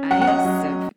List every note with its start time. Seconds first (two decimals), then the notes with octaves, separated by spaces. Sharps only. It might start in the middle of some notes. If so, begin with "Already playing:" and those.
Already playing: C#4
0.11 F#3 F#5
0.22 F#5
0.27 D#5
0.45 F#3